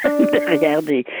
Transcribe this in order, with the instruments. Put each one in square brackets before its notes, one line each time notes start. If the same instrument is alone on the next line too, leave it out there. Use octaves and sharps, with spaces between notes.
[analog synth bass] D4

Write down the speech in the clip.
derrière des,